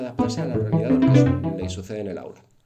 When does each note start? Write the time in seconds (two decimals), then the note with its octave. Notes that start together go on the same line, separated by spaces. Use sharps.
0.19 A2 B3
0.37 E3
0.54 A2
0.73 E3
0.90 E2 C4
1.02 C4 E4
1.08 C3
1.14 B3 D4
1.26 F#2 C4
1.44 E3
1.61 F#2